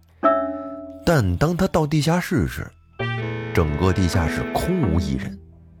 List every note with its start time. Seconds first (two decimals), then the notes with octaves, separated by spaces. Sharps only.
0.23 C#4 D4 C#5 E5 E6
3.00 A#2 G4
3.18 E2 A3
4.13 B3
4.83 G3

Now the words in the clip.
但当他到地下室时，整个地下室空无一人，